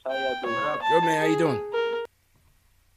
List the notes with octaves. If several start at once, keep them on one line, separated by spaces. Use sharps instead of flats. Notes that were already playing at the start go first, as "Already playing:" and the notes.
G5
C#5
A5
G#4
A#4